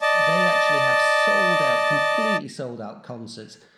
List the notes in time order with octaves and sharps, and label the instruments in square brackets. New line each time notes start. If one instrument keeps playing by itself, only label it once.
[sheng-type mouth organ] D5 D#5 A5